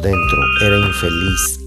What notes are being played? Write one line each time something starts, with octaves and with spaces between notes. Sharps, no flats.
D#6 D#7
D#6 D#7
F6 F7
G6 G7
F6 F7
D#6 D#7